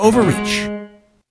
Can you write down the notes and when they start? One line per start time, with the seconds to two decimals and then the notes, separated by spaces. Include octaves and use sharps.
0.03 G#2
0.13 B2
0.22 F#3
0.31 G#3